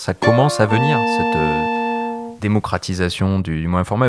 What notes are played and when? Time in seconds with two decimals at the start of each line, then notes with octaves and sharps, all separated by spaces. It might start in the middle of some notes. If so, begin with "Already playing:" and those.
0.22 F4 D5 C#6
0.69 A#3 A5